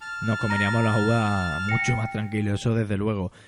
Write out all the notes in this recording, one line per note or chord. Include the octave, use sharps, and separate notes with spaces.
A5 F6
A#5 A#6
G5 A#6 C#7